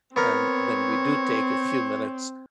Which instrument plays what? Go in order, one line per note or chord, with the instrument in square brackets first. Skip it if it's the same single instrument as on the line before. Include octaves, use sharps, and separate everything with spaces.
[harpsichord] B3 A#4 [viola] C4 [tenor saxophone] C#5